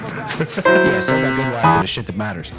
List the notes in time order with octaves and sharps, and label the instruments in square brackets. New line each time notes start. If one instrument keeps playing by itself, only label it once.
[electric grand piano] F#3 E4 [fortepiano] C5
[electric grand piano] C3
[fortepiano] E2 [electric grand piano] G#5 B5 D#6